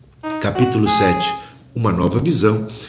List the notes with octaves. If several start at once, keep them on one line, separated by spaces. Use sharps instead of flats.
D#4
F#4
G#4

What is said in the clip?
capítulo 7, uma nova visão,